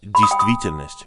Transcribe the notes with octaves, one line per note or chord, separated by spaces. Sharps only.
B5
D#6
G5
D#6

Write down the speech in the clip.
действительность